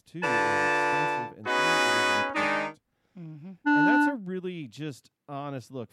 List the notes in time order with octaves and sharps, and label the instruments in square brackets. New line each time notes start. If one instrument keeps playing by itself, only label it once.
[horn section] D3 F4 B4 A5
B3 C#4 D#4 F#4 G#4 B4
D#3 G#3 D4 D#4
[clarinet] D4